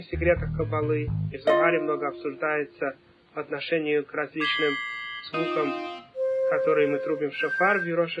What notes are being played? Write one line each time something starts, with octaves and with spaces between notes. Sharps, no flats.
D#2
D#1
A2
B2
G#1
F4 D#5
D6 G#6 B6 C7 F#7 G7
C4 D#4 F4 D#6
C5
G6